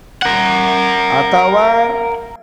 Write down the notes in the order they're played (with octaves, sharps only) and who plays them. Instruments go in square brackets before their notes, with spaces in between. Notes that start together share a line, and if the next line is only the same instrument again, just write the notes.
[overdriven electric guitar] A#4 F#5